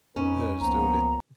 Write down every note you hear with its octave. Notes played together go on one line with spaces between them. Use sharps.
F2 C4 C#4 D#4 B4
C#2 F3 A#3 B3 A#5